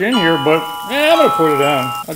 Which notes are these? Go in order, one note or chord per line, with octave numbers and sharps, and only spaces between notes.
G#5 B5 D6 F6 F#7
G#5 C#6 E6
F7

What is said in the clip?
in here, but yeah, I'm gonna put it in. I'll